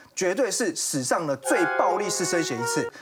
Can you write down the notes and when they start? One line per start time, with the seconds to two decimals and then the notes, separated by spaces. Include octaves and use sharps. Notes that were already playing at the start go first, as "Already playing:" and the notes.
1.45 F#4 G4 C5 F5 F#5 G#5
1.84 G#3
2.13 F#4
2.58 A#4